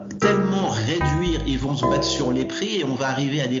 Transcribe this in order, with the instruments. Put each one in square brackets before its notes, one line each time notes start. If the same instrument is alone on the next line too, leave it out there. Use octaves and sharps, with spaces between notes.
[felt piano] C#2 G#4 D#6 [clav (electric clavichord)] G3 A#3 G4 [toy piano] A#4
[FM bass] D#2 [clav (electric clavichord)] D#4 [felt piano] G5 [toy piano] B5
[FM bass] G#1
[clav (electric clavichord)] C2 [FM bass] E4 [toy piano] F#4 D#5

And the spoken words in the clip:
tellement réduire, ils vont se battre sur les prix et on va arriver à des